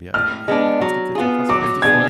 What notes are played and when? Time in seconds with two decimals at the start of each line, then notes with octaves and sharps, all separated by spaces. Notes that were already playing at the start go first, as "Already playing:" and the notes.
0.14 A2 F6
0.48 G#3 B3 D4
0.81 F#3
1.15 B3 F4 G#4
1.49 F#3 D6
1.82 B3 D4 F4 G#4 G#6